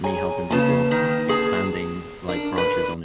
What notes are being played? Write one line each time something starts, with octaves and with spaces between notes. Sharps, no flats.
G#4 C#5 G#5 A#5
C#3 A#3 B4 A5
D#3
G#4 A5
D4 A#4
B4